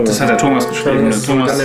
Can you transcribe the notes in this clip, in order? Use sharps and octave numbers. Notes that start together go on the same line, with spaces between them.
C3 A#3 F#4 A4 F5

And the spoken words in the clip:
Das hat der Thomas geschrieben. Thomas, Dynamics.